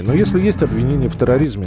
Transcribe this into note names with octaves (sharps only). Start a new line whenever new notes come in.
B2 D3 C4 C#4
G2 G3
F2
A1 B2
G1 C3